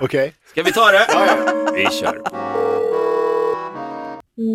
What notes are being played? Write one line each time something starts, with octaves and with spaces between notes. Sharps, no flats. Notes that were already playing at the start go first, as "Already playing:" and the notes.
A3 A#3 D#4 C#5 C6
G#2 F#3 A#3 C#4 F#4 G4
E3 G3 E4 F#4
C#3 A#3 D#4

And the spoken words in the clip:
Okej. Ska vi ta det? Ja, ja, ja. Vi kör.